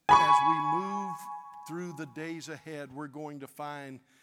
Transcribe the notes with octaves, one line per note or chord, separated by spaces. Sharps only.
G#5 B5 C#6